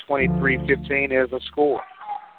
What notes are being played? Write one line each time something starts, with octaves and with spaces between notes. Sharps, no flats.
D2 F3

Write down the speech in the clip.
23-15 is a score.